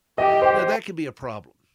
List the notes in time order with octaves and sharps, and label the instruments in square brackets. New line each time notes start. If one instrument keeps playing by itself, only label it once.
[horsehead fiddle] G4 [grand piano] D#5
[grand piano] C5